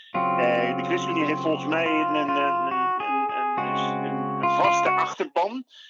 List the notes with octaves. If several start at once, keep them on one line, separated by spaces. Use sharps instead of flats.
C#3 F#3 C4 F4
F4
F4
F#4
G#4
G#4
C#3 G#3 C4 F#4
F4
F4
F#4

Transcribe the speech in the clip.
de ChristenUnie heeft volgens mij een, een, een, een, een, een vaste achterban.